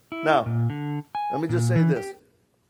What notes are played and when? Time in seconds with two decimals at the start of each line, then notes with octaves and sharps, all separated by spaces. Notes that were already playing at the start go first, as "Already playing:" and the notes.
0.12 E4
0.46 A#2
0.70 D3
1.15 G#5
1.49 A#2
1.76 E3
1.97 G4